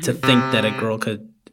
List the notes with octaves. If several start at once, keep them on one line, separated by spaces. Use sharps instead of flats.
C3